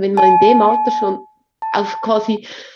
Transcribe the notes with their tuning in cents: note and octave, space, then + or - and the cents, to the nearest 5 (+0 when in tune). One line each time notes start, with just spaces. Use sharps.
A5 -45
A5 +10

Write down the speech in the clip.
Wenn man in dem Alter schon auf quasi